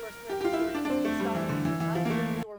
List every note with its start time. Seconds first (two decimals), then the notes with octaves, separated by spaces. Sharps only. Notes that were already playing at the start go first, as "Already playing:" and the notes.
Already playing: A#4
0.30 G4
0.41 G4
0.44 F4
0.53 E4
0.59 F4
0.75 D4
0.85 D4
0.90 C4
1.05 A3
1.20 G3
1.35 E3
1.49 D3
1.65 E3
1.80 E3
1.95 F3
2.05 A#3
2.10 A3